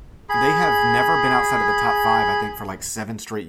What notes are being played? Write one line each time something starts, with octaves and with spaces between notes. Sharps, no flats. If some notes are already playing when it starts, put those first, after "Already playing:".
G#4 B5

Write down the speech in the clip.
they have never been outside of the top five, I think, for like seven straight